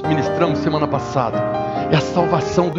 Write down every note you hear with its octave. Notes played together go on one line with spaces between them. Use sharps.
G#1 G2 D#3 A#3 D#4 G4
D5
F2 D3 G#3 D4
C2 A#2 G3
C2 A#2 G#3 D#4 D#5
G5
F2 D3 G#3 C4 F5
C5
D#2 D#3 G#3 G4
G#4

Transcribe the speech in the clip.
ministramos semana passada, é a salvação do